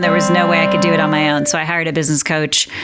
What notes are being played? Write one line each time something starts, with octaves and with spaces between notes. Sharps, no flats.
G3 C4 D5